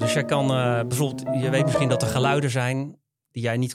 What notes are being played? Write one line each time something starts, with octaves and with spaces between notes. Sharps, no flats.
A#2 D#5
A#2
A2 D#5
E3
B2
B2
C3
C3
C3 E5
D#3
E3 D#5
E3 D5
E3 C#5
A2
B2